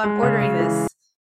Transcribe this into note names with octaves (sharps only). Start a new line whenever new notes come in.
G#3
C#3
C#3
E3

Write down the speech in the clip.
I'm ordering this